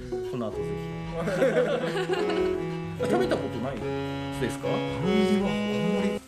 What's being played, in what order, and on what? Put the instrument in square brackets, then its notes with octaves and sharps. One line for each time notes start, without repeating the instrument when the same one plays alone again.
[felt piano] F#4
[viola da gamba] E3 [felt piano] G#4
[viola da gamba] E3 [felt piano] B4
[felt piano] F#4
[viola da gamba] F#3 [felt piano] G#4
[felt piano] E4
F#4
[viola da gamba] E3
[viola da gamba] C#3 [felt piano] B4
[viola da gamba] C#3 [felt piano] G#4
[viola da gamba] C#3 [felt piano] B4
[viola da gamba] F#3 [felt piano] G#4
[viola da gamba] G#3 [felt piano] B4
[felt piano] G#4
B4
G#4
B4
G#4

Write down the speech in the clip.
この後ぜひ。食べたことないですか？あん切りはあんまり